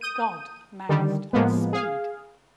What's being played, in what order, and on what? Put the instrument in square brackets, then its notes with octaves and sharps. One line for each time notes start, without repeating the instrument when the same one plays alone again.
[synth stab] D#6 G6 D#7
D3 D#3 G3
A2 F3 G#3 A#3 B3
G#4 F5